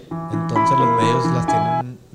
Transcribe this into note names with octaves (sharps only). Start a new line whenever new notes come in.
E3
E3
E4 B5
A#3
E3
E3
E4 G#5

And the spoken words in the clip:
Entonces los medios las tienen